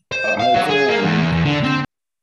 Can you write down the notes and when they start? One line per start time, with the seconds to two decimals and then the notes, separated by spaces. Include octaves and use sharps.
0.12 C5
0.40 F5
0.55 F#3
0.69 G#4
0.89 A#3
1.03 E2
1.32 E2
1.45 D3
1.64 C4